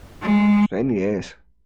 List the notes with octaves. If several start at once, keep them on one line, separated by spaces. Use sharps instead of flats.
G#3